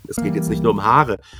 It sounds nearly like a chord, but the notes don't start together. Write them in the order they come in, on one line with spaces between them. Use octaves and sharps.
A#3 E3 G3